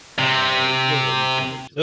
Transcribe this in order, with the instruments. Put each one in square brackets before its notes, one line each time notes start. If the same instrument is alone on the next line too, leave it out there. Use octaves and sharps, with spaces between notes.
[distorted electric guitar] C3